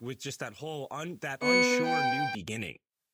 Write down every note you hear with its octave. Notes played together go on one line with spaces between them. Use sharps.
B3 C#7
G5